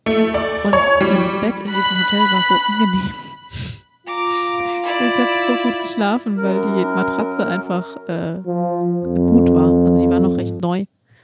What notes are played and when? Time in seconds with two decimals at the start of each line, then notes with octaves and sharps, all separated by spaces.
0.06 A3
0.34 D5
0.73 C#5
1.01 G3
1.70 B5 F#6
4.07 F4 A#5 D6
4.83 E4 D5
6.37 F#2 A#4
8.46 F3
9.04 F2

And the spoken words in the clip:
und dieses Bett in diesem Hotel war so angenehm. ich habe so gut geschlafen, weil die Matratze einfach äh, gut war. Also die war noch recht neu.